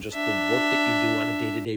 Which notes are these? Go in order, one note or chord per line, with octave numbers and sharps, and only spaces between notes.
D4 E5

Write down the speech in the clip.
just the work that you do on a day to day